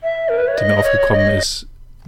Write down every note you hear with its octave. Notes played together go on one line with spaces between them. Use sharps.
E5
A#4
B4
C#5
D#5
C#5
D#5